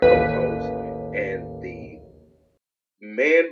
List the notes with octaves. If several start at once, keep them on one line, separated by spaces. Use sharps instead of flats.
A1 D#2 B4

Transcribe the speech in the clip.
co-host and the man